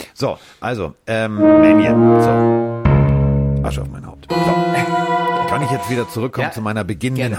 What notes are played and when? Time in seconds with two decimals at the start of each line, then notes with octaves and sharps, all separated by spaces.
1.38 A2 D#4
1.84 A#2
2.85 C#2
4.30 E3 F3 B4 F5